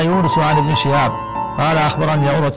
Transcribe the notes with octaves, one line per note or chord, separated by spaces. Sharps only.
A2 B5
B5
A#5
A5
A3 A#5
B5
A2 C6
F#3 A5
F#3 A5
D#3 G#5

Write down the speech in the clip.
يونس عن ابن شهاب. قال أخبرني عروة